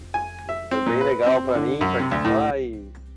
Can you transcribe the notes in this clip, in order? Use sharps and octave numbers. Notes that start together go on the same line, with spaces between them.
G#5
E5
C4
A#2
B4
C4
D3
F#2
C3
D2
A2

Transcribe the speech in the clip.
foi bem legal para mim participar e